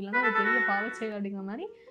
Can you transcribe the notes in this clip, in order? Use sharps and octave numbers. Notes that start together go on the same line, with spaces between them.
B4
A4
A4
F#4